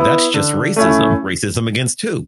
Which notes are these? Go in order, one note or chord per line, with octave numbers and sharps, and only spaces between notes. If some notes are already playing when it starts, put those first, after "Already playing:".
Already playing: B3 E4
D3
A3 C#4 E4